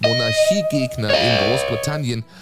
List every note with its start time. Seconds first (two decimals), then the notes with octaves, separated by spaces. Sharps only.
0.04 D#5
1.10 C#5 D#5